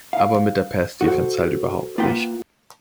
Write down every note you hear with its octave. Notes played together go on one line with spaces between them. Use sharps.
F5
F#4 A4 C5
A#3 F4 B4 E5 F#5 G5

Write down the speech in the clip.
aber mit der Pass-Defense halt überhaupt nicht.